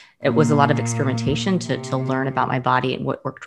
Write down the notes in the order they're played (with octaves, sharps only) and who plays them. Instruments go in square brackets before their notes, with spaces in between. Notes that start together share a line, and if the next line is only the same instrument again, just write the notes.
[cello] A#2
C3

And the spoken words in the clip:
it was a lot of experimentation to to learn about my body and what worked